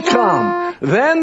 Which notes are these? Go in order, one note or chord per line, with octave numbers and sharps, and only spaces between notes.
F4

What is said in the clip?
come, then